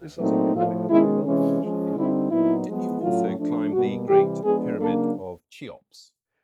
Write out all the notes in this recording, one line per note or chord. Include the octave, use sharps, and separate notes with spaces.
A#2 F#3 A3 C4 D#4
A2 F3 A3 F4
D#3 G#3 C#4 E4
C3 E3 G#3 C#4
F3 G#3 C#4
D3 G3 C4 D#4 E4
A#2 F#3 B3 D#4 E4
F3 G#3 B3
A2 F#3 A3 C#4 F4
F3 A3 D4
B2 G3 A#3 F#4
C3 E3 G3 G4
F3 G#3 B3 D4 G#4
C#3 F#3 A#3 D4 A4